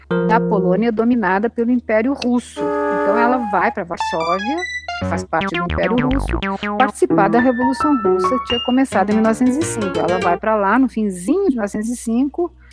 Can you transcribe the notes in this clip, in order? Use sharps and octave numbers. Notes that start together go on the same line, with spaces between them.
F3 A#4
D4 G#4
G#5
A5
D6
G#5
B6
F5
F#2
G3
F4
D#2
F#3
D3
G1
A#1
G3
G#3
G#3
E3
A6
A#5
E6
F#3
C#6
F7
G#3
G3
D2
B3
A#2
C#4
A4
A#3
G4